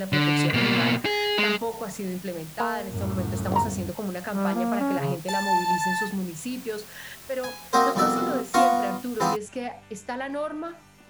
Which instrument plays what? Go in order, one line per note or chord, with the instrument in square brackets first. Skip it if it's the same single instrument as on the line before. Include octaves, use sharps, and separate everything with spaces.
[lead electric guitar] D3
B2 A#3
G#4
G#3
[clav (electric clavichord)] A#3
[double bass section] C2 F#2 A2
[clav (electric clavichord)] G1 A#5
[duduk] G3
A#3
C#4
C#3
[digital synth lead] A5
[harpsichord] G#5
A#3 C4 D#4 F#4 A#4 C5
C2 F2 B2 D5 E5
B3 F4 F5 F#5 A#5 C#6
E3 F3 B3 C4 D4